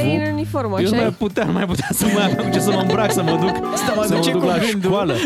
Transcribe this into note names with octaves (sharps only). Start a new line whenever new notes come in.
G#2
D1 F#3 G#4 D5 F5
B2 F#4
A#1 A2 E4 A#4 F5 G#5 A5
G#4 G5 C6 D6
C#4 E4 F#4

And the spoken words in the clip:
încăpei în uniformă, eu nu așa mai e? puteam, nu mai puteam să mai aveam cu ce să mă îmbrac, să mă duc, Asta mă să mă duce duc cu la gândul, școală.